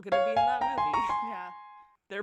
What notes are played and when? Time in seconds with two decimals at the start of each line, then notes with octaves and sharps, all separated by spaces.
0.12 C#5 F5
0.37 F5 G#5
0.61 G5 A#5
0.78 G#5 C6
0.93 A#5 C#6
1.09 G#5 C6